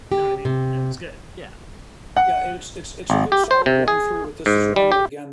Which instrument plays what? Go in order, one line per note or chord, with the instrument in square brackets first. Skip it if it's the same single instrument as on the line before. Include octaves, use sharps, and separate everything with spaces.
[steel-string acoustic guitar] G4
C3
[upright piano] F#5
[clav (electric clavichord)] G#1
G4
C5
C3
G#4
G#2
G3
G4